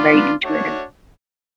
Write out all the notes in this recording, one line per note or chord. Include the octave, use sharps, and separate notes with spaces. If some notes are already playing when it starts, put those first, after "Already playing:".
Already playing: B3 D4 F4 B4 D5
A3 D4 F#4 C#5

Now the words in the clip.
very intuitive.